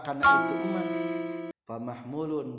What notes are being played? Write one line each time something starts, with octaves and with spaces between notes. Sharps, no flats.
F3 E4 G#5 C#6 F6